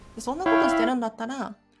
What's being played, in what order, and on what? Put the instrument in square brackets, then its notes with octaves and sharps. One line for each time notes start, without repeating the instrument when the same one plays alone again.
[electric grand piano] E4 [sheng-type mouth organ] C#5 F5 G5
[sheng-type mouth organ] E5 F5 B5